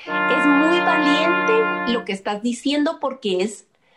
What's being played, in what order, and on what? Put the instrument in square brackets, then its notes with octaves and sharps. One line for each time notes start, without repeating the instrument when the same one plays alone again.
[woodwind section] D#3 F#3 D4 F4